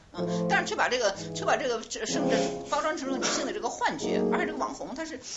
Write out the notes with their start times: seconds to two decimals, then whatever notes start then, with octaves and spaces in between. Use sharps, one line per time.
0.17 A2 F3 A3
1.13 G#2 E3 G#3
2.08 E2 C#3 F3 G#3 C4
3.04 E3 G#3 B3 D4 F4
3.99 A2 F#3 A#3 D#4 G#4